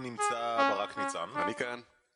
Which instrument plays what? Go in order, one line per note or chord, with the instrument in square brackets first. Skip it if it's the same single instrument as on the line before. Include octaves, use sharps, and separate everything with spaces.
[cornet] G#4
C#4
C#4
D4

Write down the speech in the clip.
נמצא ברק ניצן, אני כאן,